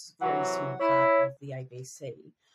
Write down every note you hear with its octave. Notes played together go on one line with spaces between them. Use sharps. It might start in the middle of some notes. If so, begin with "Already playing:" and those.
C3 E3 F#3 F#5
E4 C#5